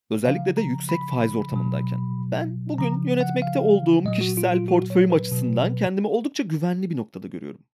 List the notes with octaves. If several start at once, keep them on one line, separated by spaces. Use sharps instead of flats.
C#3 F3 F5
A#5
B5
B2 F#3
C#3 F3 A#5
F#5
F5
A#2 F#3 D#5
F#4
F4
F4
F#4
C#5
B4
B2 F#3